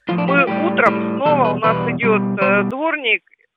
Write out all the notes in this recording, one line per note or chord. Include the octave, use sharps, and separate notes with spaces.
A2 F3 F4
D4
G4
F4
A2 G3 G4
A2 G3
E2 B2 G3 A4
B4
E2 B2 G3 B4
B2 G3
B2 G3 C5